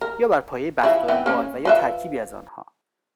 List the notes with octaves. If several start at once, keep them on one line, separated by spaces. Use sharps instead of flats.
A#4
E3 F3 E4
E3 B3 C4
A#3 C#4
F3 B4 E5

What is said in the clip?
یا بر پایه بخت و اقبال و یا ترکیبی از آنها.